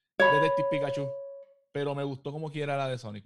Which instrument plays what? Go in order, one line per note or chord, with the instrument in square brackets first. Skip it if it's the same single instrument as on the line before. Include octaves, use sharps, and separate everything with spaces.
[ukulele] C#5 B5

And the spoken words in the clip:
Detective Pikachu. Pero me gustó como quiera la de Sonic.